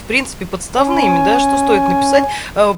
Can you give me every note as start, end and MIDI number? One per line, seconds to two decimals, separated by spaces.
0.78 2.23 61
0.78 2.39 80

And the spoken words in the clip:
в принципе, подставными, да? Что стоит написать э,